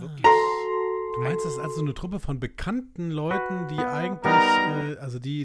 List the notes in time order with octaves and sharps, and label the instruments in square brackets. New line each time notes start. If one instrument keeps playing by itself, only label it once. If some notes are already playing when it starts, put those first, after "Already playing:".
[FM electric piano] F#4 A4 C6 [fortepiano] A#5
[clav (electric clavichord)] F#4 B4
B3
[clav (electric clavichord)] G3 B3 D#4 [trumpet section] A#4 A#5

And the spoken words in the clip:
wirklich Du meinst, das ist also eine Truppe von bekannten Leuten, die eigentlich, äh, also die,